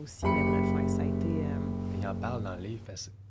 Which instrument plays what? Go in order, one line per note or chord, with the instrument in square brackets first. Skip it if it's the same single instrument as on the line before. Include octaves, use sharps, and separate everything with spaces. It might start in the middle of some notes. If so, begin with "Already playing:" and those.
[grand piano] F#1 G4 B5 C#7